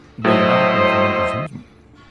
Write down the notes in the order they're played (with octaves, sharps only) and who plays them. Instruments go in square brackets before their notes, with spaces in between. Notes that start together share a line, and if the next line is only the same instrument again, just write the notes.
[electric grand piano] A2 F#3 [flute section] C5 [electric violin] D#5 E5